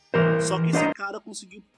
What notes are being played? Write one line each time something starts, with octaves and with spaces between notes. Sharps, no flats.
E3 A#4 C5
D4 C5 D#5 A#5